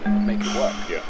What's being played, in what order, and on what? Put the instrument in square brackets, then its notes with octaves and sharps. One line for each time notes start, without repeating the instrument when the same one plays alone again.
[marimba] G#3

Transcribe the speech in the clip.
and make it work Yeah.